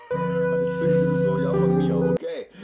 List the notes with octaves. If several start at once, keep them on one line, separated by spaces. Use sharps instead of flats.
D2 D3 F3 C4 B4
D2 D3 F3 C4
D2 D3 F3 C4 G4
G#4
B4